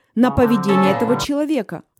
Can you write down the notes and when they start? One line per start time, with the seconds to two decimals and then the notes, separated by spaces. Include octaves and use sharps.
0.24 C#3
0.43 D3 C4
0.68 C#4 A4
0.83 A#2 B3 D4
1.08 D3 G3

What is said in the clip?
на поведение этого человека.